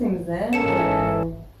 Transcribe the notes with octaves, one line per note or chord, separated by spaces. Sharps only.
G#2 A#3 C#4 A4 A5 C#7 E7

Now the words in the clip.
עם זה, ו...